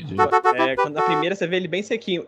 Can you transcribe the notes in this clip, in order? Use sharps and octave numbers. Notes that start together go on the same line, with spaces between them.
F#4 A4
F#4 A4
F#4 A4
E4 G4
G4 B4
F#4 A4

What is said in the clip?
é, quando na primeira você vê ele bem sequinho.